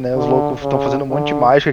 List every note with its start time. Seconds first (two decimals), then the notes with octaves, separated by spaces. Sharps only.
0.15 D3
0.62 C#3
1.11 D3